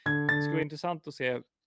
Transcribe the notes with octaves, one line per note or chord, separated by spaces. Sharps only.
D3 G#6
D3 A6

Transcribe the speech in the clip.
det skulle vara intressant att se